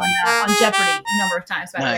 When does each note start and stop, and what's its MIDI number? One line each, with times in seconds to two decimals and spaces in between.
0.02 0.20 79
0.25 0.40 58
0.48 0.65 68
0.73 0.94 67
1.07 1.32 82